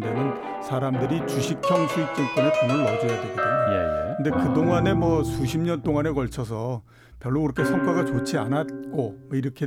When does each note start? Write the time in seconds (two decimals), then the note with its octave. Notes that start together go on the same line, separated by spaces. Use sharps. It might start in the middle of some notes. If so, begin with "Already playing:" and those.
0.02 G#3 A#3 B3 F4
0.15 G4 G#4 B4 D5
0.43 D4 G4
0.93 C2 F3 B3 G5
1.20 C#3 E3 G#3
1.63 C#5
1.75 D4
1.89 E3
2.17 B4
2.37 D#4
2.54 D#5
2.69 E5
2.87 A#3
3.09 F#4
3.38 D5 D#5 F5 E6 G6
4.29 E2 C4 B4 C#6
4.61 G#1 D2 A#2 E4 G5
5.84 A#1
7.57 C3 C#4 G4 C6 F6 G6